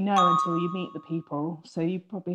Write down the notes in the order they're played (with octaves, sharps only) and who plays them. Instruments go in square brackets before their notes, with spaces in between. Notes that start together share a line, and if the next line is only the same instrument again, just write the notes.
[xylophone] C#6 D#6